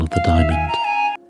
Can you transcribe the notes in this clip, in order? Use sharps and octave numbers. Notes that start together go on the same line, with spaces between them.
F5
E5
G#5
A#5
G#5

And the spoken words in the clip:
of the diamond.